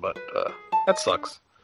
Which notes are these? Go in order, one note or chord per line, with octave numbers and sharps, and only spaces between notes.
B4
G#4
A5
D#5
D4